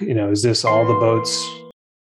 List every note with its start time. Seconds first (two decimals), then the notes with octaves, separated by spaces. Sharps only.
0.67 E3 A#3 B3 C6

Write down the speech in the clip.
You know, is this all the boats